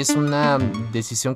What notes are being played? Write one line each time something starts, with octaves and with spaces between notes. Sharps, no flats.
D4
D#6
A#3
G2
C#6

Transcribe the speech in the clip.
es una decisión